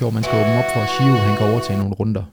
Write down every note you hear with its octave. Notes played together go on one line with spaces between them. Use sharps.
E3 F#4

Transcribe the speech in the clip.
jeg, at man skal åbne op for, at Shio han kan overtage nogle runder.